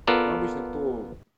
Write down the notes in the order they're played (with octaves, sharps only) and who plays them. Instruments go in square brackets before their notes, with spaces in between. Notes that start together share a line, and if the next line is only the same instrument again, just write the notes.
[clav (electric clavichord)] B3 F4 A4 A#4 D5